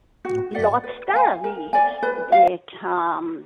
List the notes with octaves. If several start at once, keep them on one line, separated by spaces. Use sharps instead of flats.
F#4
D5 F#5
B4
F5 G#5
A#4
D5 G#5
B4
F5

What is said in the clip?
אוקיי. היא לא רצתה, היא... את ה...